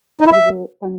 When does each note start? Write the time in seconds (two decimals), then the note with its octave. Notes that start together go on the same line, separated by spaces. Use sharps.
0.21 D#4
0.27 E4
0.33 E5